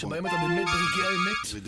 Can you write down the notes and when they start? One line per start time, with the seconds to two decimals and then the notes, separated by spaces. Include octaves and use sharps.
0.24 F4 A5
0.66 D6 D#6 F6 G#6 C#7